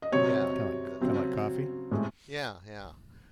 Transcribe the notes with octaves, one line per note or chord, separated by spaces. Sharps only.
D#5
C3 F#3 C4 C#5
C#3 F#3 C4
A2 G#3 C4